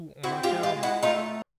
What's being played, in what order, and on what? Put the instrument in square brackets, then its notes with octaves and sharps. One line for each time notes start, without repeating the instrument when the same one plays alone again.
[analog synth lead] C4 [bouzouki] E4 F#4
[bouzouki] F4 G4
[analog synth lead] G#3
[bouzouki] F4 G4
[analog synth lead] G#3
[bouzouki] E4 F#4
[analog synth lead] A3 [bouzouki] D#4 F4